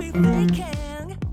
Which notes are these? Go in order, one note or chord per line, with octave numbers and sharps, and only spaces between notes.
F3
A#3
F3